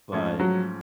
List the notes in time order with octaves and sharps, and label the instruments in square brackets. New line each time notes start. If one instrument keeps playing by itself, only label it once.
[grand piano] G#2 F3 A3 C#4
[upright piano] F#3